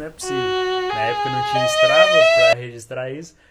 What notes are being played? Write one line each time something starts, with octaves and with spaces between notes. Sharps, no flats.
F#4
G#4
D#5
E5